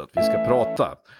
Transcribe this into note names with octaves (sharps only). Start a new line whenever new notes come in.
E3 A3 C#4 E5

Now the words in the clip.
att vi ska prata.